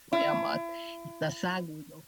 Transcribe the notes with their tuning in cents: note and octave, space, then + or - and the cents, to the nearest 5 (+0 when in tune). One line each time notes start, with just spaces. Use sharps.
E4 +35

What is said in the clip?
folyamat. Itt a száguldó